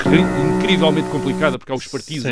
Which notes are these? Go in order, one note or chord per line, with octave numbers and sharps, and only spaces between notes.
B1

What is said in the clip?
incrivelmente complicada porque há os partidos, Sim.